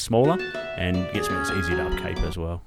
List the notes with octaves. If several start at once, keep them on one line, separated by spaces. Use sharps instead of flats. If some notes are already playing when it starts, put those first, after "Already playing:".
F#4
A5
E5
D5
G#4
C#4
G#5
F#3
B5
D6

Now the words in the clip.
smaller and get something that's easier to upkeep as well.